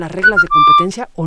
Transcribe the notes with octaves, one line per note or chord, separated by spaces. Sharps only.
F#6
F6
D6